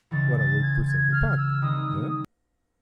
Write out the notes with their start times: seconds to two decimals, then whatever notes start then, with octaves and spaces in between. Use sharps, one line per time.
0.11 C#2 C#3 E3 G#3 C#4 A6
0.37 A6
0.63 G#6
0.87 G#6
1.12 F6
1.29 F6
1.37 E6
1.62 D#3 G3 C4 D#4 D#6
1.87 D#6